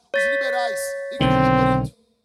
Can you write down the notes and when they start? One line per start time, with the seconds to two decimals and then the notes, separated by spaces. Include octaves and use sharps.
0.14 C#5 A6 B6
1.21 B1 D3 D#3 C4